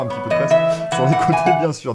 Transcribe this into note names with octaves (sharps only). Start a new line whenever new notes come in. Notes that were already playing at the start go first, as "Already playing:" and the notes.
Already playing: C#5
B3
E3 D#5
E3 E5
A3
E3 F#5
E3 F#5
E3 G#5
F#5